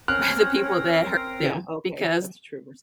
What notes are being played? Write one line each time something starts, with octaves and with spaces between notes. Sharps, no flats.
C4 C#4 A#4 F6 F#6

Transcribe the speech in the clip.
by the people that hurt them Yeah, okay, because true.